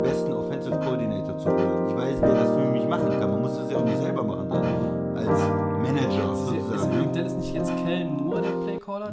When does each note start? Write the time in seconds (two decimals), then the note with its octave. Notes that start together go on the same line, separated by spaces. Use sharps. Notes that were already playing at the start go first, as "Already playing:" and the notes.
Already playing: F3 A#3 D#4 G4 A#4
0.70 D#3 C4 D#4
1.46 F3 C4 D#4 G4 A#4
2.22 A#2 G3 A#3 D#4
2.98 C3 G3 A#3 D#4
3.74 C3 F3 D#4 A#4
4.51 F2 C3 G3 A#3 D#4
5.27 G2 D#3 A#3 G4
6.03 G2 G3 C4
6.80 C3 F3 D#4
7.56 F3 C4 D#4
8.31 F3 C4 G4 A#4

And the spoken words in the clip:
besten Offensive Coordinator zu holen. Ich weiß, wer das für mich machen kann. Man muss das ja auch nicht selber machen dann, als Manager Ist, sozusagen. ist ne? Dennis nicht jetzt Kellen Moore der Playcaller,